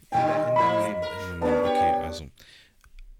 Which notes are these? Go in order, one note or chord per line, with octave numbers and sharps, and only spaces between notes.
A#2 D3 G3 D#5 G5 G#5
F3 A#3 E4 B5
A#4
B3 C#4 D4 D5 A5
G4 C#5